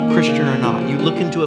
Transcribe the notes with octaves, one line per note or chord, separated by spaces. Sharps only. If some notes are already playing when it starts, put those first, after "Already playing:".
Already playing: D#3 A#3 C#4
A#4
C#3
C#4
F3
G4
G3
F4